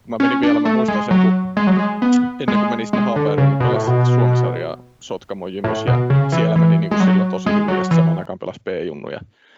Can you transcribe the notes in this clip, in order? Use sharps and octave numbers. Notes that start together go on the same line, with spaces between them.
C#4
D4
A3
G#3
F#3
G#3
F#3
G#3
B3
G#3
G#3
D3
C#3
B2
A2
B2
A2
B2
C#3
E3
E3
G#3
F#3
G#3
F#3
E3